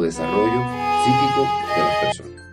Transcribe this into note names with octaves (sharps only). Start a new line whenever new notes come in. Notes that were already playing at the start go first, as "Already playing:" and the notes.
B3
G#4
G#4 D#5